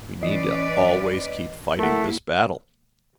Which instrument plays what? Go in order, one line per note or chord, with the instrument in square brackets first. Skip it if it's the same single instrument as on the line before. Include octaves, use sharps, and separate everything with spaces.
[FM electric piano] E3 D#5 C7 [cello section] C#4 B4 D5
[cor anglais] A3 [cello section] A#3 E4 [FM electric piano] A#4 F#5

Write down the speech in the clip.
We need to always keep fighting this battle.